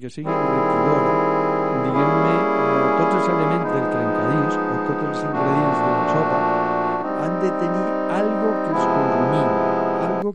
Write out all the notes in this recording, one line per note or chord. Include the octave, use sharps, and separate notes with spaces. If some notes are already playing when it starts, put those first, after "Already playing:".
D#3 G3 C4 E4 G#4
G3 A#3 C#4 E4 G#4
F3 G#3 B3 D#4
A#2 F3 A3 D4 F#4
G3 C4 D#4
C3 F3 G#3 B3 E4